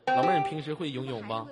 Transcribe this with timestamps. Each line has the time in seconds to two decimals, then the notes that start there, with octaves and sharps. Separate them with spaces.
0.07 C4
0.23 G4